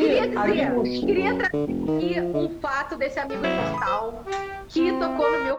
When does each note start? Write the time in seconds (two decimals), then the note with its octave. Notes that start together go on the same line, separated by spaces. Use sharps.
0.05 F#1
0.19 B2
0.43 G1
0.62 C#3
0.76 B2
1.01 F#1
1.16 F#2
1.53 D3
1.67 F1
1.87 D#3
2.02 F3
2.34 D3
3.30 G3 A4
3.44 F#3 E4 C5
3.58 A2 C#3 E3
3.74 B5 D#6
3.87 C5
4.27 G4
4.78 C4
5.21 A#4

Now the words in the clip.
queria dizer, aí nos- queria trazer aqui um fato desse amigo imortal que tocou no meu